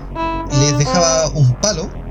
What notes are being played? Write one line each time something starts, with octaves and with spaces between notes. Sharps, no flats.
E4
D4
C4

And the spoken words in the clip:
les dejaba un palo